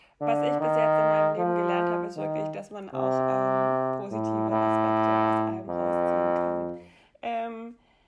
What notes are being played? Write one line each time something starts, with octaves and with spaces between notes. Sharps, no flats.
D3
D#3
F3
D#3
C3
A2
A2
F2